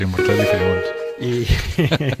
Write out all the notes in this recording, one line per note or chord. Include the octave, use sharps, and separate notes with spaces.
F#4
A#4
D#5
G#4
A#4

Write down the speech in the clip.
Inmortal y Filemón. Y